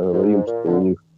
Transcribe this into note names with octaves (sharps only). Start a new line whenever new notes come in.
G#2
A#2
D3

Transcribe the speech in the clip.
говорим, что у них